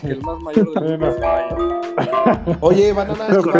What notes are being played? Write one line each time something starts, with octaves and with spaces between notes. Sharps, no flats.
A#5
F4 F#4 B4 D#5
D5 E5 G#5 A5 B5 D6
F4 D#6
G4 F5
F#4 G4 E5 F5 C6 D6